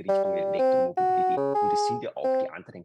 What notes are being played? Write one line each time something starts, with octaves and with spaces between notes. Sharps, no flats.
G3
G3
C4
F#4
C#3
G#4
C4